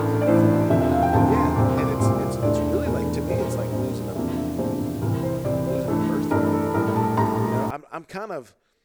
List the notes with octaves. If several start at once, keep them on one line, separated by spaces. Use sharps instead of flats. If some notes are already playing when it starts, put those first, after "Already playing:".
Already playing: A1 A2 E3 A3 D4 A#4
D5
A1 A2 E3 A3 D4 C5
E1 D2 C3 F3 E5
E5
F5
G5
E1 D2 C3 F3 A5
C6
C2 A#2 G3 C4 D6
D6
C2 A#2 G3 C4 C6
E1 E2 E3 A3 D4 D5
E1 E2 E3 A3 D4 A#4
A#1 A#2 G3 C5
A#4
C5
A#1 A#2 G3 C5
E2 C3 F3 A#3 D4 E5
E5
E2 C3 F3 A#3 D4 C5
C2 C3 E3 A#4
C5
C2 C3 E3 D5
C5
G2 E3 A3 D4 A4
G2 E3 A3 D4 A#4
A4
A#1 A2 G3 A#4
A5
A#1 A2 G3 A#5